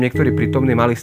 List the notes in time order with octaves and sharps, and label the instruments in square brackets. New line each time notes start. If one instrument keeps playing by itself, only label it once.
[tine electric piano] F#2 D#3 D#4 G#4 B6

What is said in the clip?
niektorí prítomní mali s